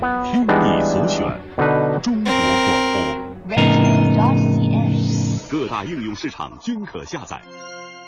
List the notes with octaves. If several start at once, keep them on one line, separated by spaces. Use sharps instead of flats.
B3
E3 G3 G#3 B3 D4 D#4
B2 D3 D#4 B4
C4 A#4
F2 A2 C#3 B3 D#4 A#4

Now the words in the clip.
听你所选，中国广播。radio.dot.cn，。各大应用市场均可下载。